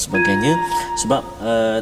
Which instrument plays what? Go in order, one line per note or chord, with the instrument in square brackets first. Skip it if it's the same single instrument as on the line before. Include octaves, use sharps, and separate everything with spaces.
[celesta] F4 G#6 D#7 [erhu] A#5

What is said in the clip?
sebagainya sebab uh,